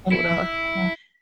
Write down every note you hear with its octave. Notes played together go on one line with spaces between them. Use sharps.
E4